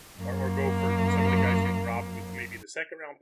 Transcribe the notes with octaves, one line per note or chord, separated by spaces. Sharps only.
F#2 A#3